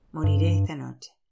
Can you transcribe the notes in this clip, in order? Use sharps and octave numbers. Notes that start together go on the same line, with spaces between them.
G2